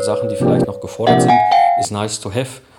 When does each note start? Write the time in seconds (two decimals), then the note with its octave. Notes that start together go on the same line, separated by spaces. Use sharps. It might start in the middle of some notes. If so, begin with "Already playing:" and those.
Already playing: B4 C#5
0.40 C3 F3 A#3 D4 G4
1.07 C3 F3 A#3 D4 G4 E5 F#5
1.28 F#5 G#5
1.51 F5 G5